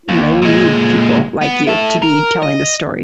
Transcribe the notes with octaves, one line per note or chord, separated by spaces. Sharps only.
D#2
A#2 G#3
B3
E4 A4
A#4
D#5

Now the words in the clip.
You know, we need people like you to be telling the story.